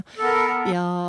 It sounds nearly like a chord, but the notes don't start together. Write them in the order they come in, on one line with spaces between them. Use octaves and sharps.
A4 B3 A#4